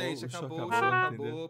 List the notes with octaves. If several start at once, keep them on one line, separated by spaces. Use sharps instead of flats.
A#3
G4
F#4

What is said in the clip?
Gente, o show acabou, o show acabou.